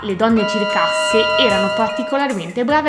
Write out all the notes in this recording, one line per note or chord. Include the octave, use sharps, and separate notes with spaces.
D#5 B5 F6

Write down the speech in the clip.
le donne circasse erano particolarmente brave